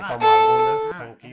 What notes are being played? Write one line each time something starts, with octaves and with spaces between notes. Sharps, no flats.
A4